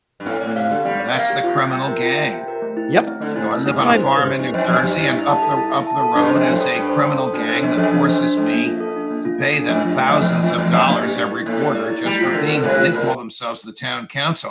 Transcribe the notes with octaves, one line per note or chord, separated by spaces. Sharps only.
G2
A2 C4
A2 D5
C3 F5
D3 G4
G3 C4
D5
A#3 F5
G4
C3 F4
E5
G5
A#4
F4
E5
G5
A#4
A3
E4
A3
C4
D3 A3
C3 E4
A#2 A3
G2 C4
E4
C5
E5
G4
G2 E4
F2 C5
F2 E5
G2 G4
E4
E5
A5
A4
E4
E5
A5
A4
G2 D4
F2 C5
A2 G5
G2
A4
G2 D4
C5
G5
A4
A#2 D4
A2 C5
F2 D4
F2 A4
E2 D4
F2 C5
D4
F2 A4
A#3
F4
A4
D4
A#3
F4
A4
D4
F2 A3
G2 F4
A3
F2
C4
F2
E2 A3
F2 F4
E2 A3
F2 C4
G2 A#3
G4
D5
E4
A2 A#3
G4
D5
E4
G3 A3
C3 F4
D3 A#4
D3 C4
C3 A3
F4
A#2 A#4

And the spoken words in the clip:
I mean, that's the criminal gang. Yep. You know, I live on a farm in New Jersey, and up the up the road is a criminal gang that forces me to pay them thousands of dollars every quarter just for being here. They call themselves the town council.